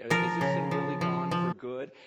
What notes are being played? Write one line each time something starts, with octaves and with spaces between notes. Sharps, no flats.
F3 A#4
C#3
F3
F3
F3